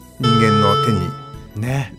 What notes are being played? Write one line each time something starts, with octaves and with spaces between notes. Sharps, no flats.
C#3 A4